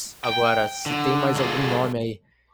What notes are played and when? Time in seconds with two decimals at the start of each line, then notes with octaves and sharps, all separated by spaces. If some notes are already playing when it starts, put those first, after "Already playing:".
0.25 G5
0.86 D3
1.35 G2 D3 G#3 F4 G#4 A4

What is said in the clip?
agora, se tem mais algum nome aí